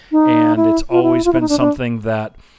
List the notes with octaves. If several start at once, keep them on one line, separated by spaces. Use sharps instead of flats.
D#4
E4
F4
E4
F4
E4
D#4
D4
D4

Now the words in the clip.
and it's always been something that